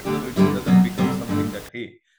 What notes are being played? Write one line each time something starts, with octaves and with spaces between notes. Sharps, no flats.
E2 D3 A3 D4 G4
G2 D3 G3 C4 E4
E2 B2 F#3
D2 C3 G3 C4
G2 D3 A3 D4